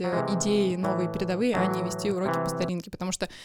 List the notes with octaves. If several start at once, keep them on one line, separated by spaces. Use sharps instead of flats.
F#3
C3 E3 G#3
A2 E3
A2 E3 F#3
C3 E3